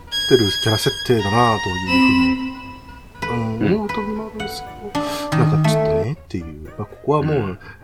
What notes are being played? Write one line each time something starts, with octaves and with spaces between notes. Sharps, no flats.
G#6
A#5
C4 B5 E7
B4
B4
F#5
D4
D#3
A3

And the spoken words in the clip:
てるキャラ設定だなというふうに、うん、うん思う時もあるんですけど、なんかちょっとねっていう、まあ、ここはもう、うん